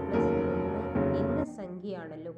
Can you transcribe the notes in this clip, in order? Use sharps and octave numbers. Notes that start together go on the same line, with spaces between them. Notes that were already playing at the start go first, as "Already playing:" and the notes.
Already playing: F1 D#2 C#3 F#3 A4 A#4
F1 D#2 C#3 F#3 A#4
F1 D#2 C#3 F#3